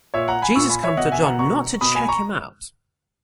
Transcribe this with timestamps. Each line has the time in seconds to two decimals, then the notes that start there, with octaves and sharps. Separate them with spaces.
0.14 A#2 C#5 E5
0.28 F#5 A#5
0.42 G#5 B5
0.55 A#2 C#6 E6
0.70 G#5 B5
0.84 C#5 E5
0.97 B2 D#5 F#5
1.12 E5 G#5
1.25 F#5 A#5
1.39 B2 A#5 C#6
1.81 B2 B5 D#6
1.95 G#5 B5
2.08 A#5 C#6